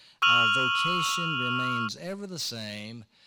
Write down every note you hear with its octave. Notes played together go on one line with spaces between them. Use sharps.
C#6 E6 F6 D#7 F7 F#7